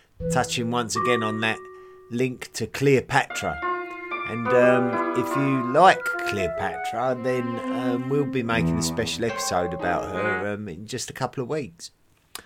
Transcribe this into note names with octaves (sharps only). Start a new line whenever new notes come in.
E3 B4
F#4 C#6 D6 A#6
F5
F4
D6
B3
G3
E4
F4
B4
F6
F4
E5
G#4
F#5
C4
E2
C5 C#5 G5
D#4 G#4 A#4
F#3 G#3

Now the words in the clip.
touching once again on that link to Cleopatra. And um, if you like Cleopatra, then um, we'll be making a special episode about her um, in just a couple of weeks.